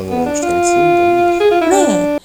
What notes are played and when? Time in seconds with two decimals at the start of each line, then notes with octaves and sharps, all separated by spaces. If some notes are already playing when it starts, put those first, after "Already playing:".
0.11 B3
0.26 D4
0.43 F4
1.40 G#4
1.51 F4
1.61 E4
1.72 D4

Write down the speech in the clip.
an einem Strang ziehen, dann nicht. Nee.